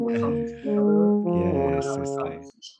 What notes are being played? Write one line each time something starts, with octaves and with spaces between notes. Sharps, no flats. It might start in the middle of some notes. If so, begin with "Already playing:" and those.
Already playing: A#3
G#3
F3
C#3
C#3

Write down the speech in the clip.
We're coming together. We're Yes, having a Cicely.